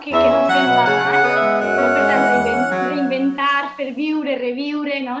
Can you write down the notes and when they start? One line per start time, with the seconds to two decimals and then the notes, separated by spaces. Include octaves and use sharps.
0.11 E2 E5
0.30 C#4
0.48 F#3 F#5
0.66 B2
0.85 C#3 F#5
1.04 C#3
1.10 F#5
1.21 B3
1.27 D#5
1.34 E5
1.40 G#3
1.59 F#2 F#5
1.78 C#4
1.96 G#3
2.13 E3
2.32 E2
2.50 C#4
2.69 F#3